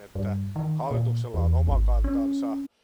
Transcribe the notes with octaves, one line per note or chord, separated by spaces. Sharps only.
G2
D#3
A#2
E2
G#1
C#4